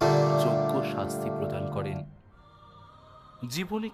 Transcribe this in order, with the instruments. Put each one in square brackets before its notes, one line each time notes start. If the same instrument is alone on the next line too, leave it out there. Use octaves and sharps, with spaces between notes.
[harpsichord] A#2 D3 G3 A3